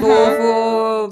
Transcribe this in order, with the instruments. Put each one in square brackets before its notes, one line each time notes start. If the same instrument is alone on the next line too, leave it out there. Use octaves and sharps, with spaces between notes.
[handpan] A4
F#5
D5
E5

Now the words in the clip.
vou, vou.